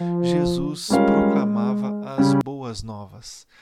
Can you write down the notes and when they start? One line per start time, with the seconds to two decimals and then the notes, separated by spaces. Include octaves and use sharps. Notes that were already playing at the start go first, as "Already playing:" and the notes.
Already playing: F3
0.90 G3 G#3 C#4 F4 A#4 F5
2.18 C#3 G3 C#4